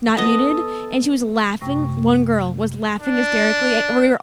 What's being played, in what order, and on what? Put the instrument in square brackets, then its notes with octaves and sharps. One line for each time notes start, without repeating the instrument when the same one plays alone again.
[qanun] B3 D#5 [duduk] A4
[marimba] F#2 C3 A3 G5 C#6 A#6
[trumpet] D4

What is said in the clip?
not muted and she was laughing. One girl was laughing hysterically and we were